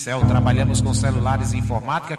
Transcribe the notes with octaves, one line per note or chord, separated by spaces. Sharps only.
C2 G#2 B2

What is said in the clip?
Cel. Trabalhamos com celulares e informática,